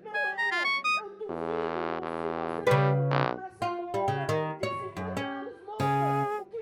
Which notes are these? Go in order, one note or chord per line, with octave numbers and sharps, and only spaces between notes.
G#5
A#5
F4
C#6
D#6
E2
E2
C#3 G3 B4
B1
F4
G3
C#3
D#3
C#5
F#2
C#4
C#3 G#4